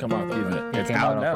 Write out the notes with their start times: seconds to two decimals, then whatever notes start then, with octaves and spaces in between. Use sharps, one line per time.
0.11 F3
0.32 A#3
0.52 A#3
0.74 A#3
0.94 C#3